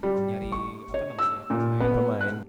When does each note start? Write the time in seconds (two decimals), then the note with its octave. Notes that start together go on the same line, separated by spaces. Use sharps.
0.03 G3
0.52 C#6
0.94 C#5
1.19 E6
1.50 A#2
1.80 B3
2.21 F#6